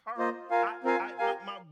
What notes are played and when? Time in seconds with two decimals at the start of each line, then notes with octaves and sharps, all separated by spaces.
0.18 A#3 F4 C5 D#5
0.50 F4 A#4 F5 G#5
0.84 C4 F4 A#4 F5 G#5
1.18 G4 A#4 F5 G#5